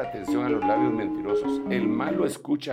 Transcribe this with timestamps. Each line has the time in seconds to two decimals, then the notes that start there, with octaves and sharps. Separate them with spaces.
0.04 F5
0.28 D4
0.49 A4
0.62 G#5
0.76 D#4
1.29 G#4
1.44 C#4
1.66 G3
1.81 D#4
2.07 D5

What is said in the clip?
atención a los labios mentirosos. El malo escucha